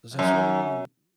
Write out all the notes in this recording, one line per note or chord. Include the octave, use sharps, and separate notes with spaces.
F#2